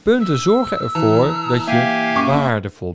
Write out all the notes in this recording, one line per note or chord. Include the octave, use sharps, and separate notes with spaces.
E6
E3 A5 A#5
A#3 G4 E5 F5 G#5
F#2 C#6 D6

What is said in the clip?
punten zorgen ervoor dat je waardevol